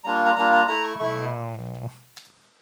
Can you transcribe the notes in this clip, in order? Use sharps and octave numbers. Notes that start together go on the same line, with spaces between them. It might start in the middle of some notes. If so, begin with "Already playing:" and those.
G3 A#3 D4 F4 A#5
C#6
A#5
G3 A#3 D4 F4 A#5
A#5
A3 E4 A#5
C#6
A3 E4 C#6